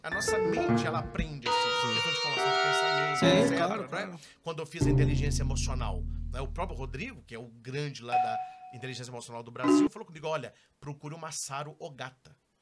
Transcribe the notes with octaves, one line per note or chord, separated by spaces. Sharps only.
A6
A4
E3
F4
A#2
A#4 B4 A#5 D#6
C#6 D6
G4 E5 F#5
C2 E3 C#4 C#5 G#5 C6 A6
D#1 C3 D4
F#5
D4 F#4